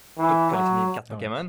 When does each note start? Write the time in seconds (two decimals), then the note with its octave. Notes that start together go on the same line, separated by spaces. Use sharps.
0.18 E3
0.51 F#3